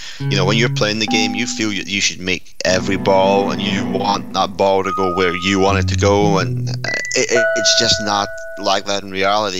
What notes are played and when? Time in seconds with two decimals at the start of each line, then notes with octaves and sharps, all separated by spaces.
0.20 C#3
1.08 B3
2.67 B2 F#3 G3 A3 B3 C4
4.85 D#6
5.69 F#2
6.22 E3
6.41 B2
6.87 B6
7.35 E5 F#6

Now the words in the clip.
you know, when you're playing the game, you feel you, you should make every ball, and you want that ball to go where you want it to go, and uh, it, it's just not like that in reality.